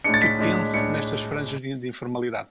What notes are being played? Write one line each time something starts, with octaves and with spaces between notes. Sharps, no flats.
A2 G#3 D4 C#7
A6
B6
A2 G#3 D4
A2 G#3 D4 C#7